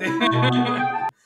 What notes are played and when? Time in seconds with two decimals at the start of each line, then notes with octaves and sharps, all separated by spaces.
0.06 E4
0.20 A3
0.32 B2
0.49 B3
0.65 G#4
0.79 G5
0.93 A5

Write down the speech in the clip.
Este,